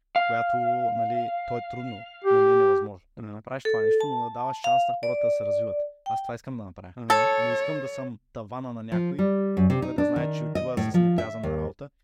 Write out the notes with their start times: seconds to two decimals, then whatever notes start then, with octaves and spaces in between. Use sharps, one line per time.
0.16 F5
2.24 G4
3.65 A4
4.01 A5
4.64 F5
5.03 D5
6.06 G5
7.10 A4 C#5
8.92 F3
9.19 G3
9.57 F#2
9.70 C3
9.82 D#4
9.98 D4
10.16 D#3
10.55 D#5
10.77 A2
10.94 F3
11.18 E5
11.43 D#2